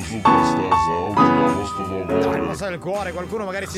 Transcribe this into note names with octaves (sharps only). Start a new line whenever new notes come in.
C#3 E3 B3 A5 C#6
A5 C#6
C#3 E3 B3 B5 D#6
C#3 F#3 A3